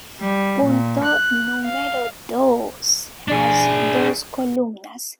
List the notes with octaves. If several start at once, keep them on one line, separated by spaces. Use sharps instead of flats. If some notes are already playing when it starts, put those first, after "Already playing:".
G3
A#2
F#6
F5
D4 G#4